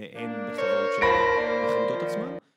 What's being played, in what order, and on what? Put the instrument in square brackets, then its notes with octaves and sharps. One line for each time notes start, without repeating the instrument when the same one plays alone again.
[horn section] A#3 D4
[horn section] A#4 C5 [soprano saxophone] C#5
[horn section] F4 A5 [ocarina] A#4 [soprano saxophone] C5 [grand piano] B5 A#6 D7
[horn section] A#3 [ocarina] D5
[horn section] D#3 F3